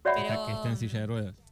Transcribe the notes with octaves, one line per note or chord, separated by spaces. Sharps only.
F#4 C#5 D5 E5 F#5 B5